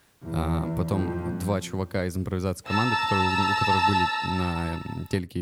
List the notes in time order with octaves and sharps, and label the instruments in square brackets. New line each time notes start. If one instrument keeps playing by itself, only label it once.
[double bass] E2
F2
[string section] A5 A#5 E6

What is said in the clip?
А, потом два чувака из импровизации команды, которые, у, у которых были на м, телеке